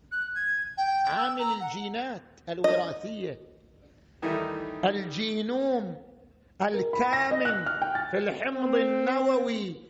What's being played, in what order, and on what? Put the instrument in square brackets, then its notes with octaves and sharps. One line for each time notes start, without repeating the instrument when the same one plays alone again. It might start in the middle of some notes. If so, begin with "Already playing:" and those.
[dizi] F#6
G#6
G5
E6
A#5
F#5
[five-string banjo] D#5
[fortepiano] D#3 E3 G3 A3 D#4 E4
[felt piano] A#4
B5
A#6
D#5
F#6
F6
G5
A6
[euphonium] C4